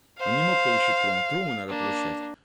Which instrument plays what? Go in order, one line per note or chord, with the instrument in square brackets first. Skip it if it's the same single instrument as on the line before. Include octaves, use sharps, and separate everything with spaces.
[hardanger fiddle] C5 [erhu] F5
[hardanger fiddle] A#3 D4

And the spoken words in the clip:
Он не мог получить труму. Труму надо получать